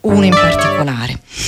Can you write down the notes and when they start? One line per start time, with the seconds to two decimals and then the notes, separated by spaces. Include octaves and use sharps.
0.09 G2 D3 G3
0.32 D5
0.37 E5
0.59 C#5
0.65 D5